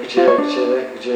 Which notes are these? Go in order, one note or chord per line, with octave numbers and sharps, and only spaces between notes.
F4
C#5
D4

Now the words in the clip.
gdzie, gdzie, gdzie